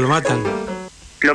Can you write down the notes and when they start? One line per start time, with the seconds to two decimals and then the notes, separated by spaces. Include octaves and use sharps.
0.25 D#3 G#4 B4 C#5
0.45 G3 A3 A#3
0.68 F#3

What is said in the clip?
lo matan. Lo